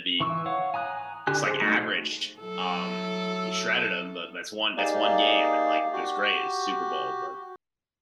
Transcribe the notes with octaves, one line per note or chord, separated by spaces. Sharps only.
E3 C#6 E6
C#5 F5 F#5
G#5 A#5 D#6 F#6
D3 G4 G#5 F#6
G#4 C5
A3 D#4 F#4
F#3 E4 A4
A#3 D#4 G4 G#4 D5
F#4 G4